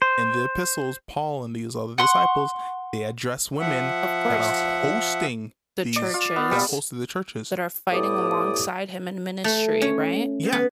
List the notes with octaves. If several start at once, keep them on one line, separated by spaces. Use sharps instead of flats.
C5
F#5 C6 C#6
F3 E5 F#5
D5
F4
B3
G3
A2 B3 E4 G4 D5 D#6
A3
C#4
B3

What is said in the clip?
in the epistles, Paul and these other disciples, they address women of course. that are hosting The these- churches that hosted the churches. that are fighting alongside him in ministry, right? yeah.